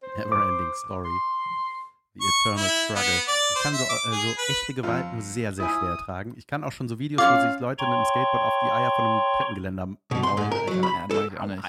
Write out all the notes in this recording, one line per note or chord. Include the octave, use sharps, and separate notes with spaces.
C5
D6
C6
C#6
E4
B3
D5
C5
E5
D6
G#4
B4
F2 F4
E4 G#5 D#6
C#4 F4 F5 D6
C#5 G5 A#5 C6 C#6
B2
C6
G#2
A#4
F#3
B5
A4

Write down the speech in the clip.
never ending story. The eternal struggle. Ich kann so, äh, so echte Gewalt nur sehr, sehr schwer ertragen. Ich kann auch schon so Videos, wo sich Leute mit dem Skateboard auf die Eier von einem Treppengeländer maulen. Alter, das, Ja, das mag ich auch nicht.